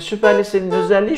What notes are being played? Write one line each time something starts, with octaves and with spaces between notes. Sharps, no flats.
B4
A4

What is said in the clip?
süper lisenin özelliği